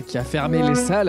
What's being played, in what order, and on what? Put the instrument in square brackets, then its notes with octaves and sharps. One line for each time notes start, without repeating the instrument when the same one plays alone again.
[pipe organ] B3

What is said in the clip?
qui fermé les salles